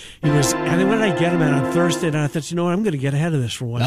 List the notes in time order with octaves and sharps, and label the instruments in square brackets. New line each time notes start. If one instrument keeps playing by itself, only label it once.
[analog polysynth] D#3 C4 E4 F4 A5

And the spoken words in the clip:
He was, and then when did I get him out on Thursday, and I thought, you know what, I'm going to get ahead of this for once.